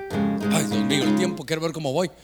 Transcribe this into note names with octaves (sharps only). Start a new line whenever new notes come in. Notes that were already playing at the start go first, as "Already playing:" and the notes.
Already playing: G4
F2 C#3 G#3
C#3 G#3 D#4
C#3 G#3 D#4
G4
C#3 G#3 D#4 F4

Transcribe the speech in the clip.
ay Dios mío, el tiempo, quiero ver cómo voy.